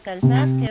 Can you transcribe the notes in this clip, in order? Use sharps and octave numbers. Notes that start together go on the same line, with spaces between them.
C3